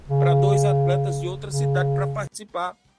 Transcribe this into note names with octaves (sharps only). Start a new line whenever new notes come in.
C#3
C#3